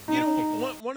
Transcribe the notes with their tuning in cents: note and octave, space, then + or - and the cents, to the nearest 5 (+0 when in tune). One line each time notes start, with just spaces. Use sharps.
D#4 -10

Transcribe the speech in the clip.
Well, you know, people one, one